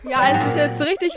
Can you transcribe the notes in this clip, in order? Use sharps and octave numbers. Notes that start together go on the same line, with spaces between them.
C4
G3
G#2
F#3
A#2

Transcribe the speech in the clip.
Ja, es ist jetzt richtig